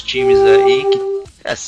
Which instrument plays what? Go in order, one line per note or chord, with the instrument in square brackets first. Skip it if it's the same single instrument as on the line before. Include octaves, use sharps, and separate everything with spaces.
[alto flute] G4